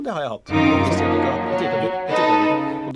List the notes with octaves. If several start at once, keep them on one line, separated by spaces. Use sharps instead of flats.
F#2 D#3 C4 D#4 F4 D6
F3 F#3 A#3 D#4
F#3
D#4 A4 B4
C#3